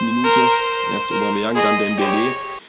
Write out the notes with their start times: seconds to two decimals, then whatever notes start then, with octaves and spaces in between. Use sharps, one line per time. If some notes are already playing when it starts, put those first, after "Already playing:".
Already playing: C5
0.24 A#4
1.12 A#4
1.55 G#4 D#5
1.98 G4 C#5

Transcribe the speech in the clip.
Minute Erst Aubameyang, dann Dembele.